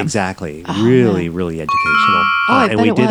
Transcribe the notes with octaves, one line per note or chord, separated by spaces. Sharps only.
C#6
D7
F6
E6
D6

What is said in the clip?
Exactly, really, really educational. Oh, I and bet we it did was.